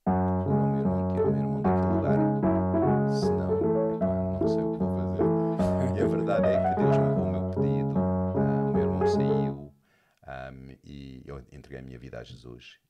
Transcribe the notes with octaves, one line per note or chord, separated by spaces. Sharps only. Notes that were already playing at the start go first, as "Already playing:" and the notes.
F#2 F#5
C#3 G#3
F#2
A4
C#3 G#3 G#4
F#2 F#4
E4
C#3 G#3
D#4
F#2 E4
E4
C#3 G#3 F#4
F#2 G#4
A4
E3 A3
C#5
F#2 E5
E3 A3
F#2
E3 A3
F#2 D#5
E3 A3
C#5
F#2
D#5
E5
F#5
C#3 G#3
E5
F#2
C#3 G#3
F#2
C#3 G#3
F#2 G#4
G#4
C#3 G#3
A4